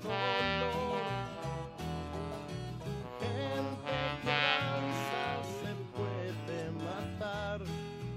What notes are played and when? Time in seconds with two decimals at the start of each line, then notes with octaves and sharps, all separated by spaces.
0.09 G3
0.92 G3
1.34 E3
1.75 D3
3.00 B2
3.42 C#3
3.83 D3
4.26 D3
4.68 C#3
5.93 B2
6.34 D3
6.75 D3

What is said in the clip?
dolor. Gente que avanza se puede matar,